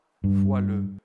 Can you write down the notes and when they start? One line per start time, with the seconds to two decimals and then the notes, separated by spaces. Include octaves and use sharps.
0.24 G2